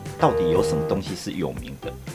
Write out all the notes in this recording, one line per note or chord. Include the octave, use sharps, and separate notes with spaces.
D#2